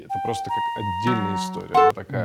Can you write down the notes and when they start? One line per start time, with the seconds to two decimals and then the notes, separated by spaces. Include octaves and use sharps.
0.10 G5
0.49 A#5
1.07 F#3
1.74 A4 F#5 C6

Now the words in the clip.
Это просто как отдельная история, да, такая.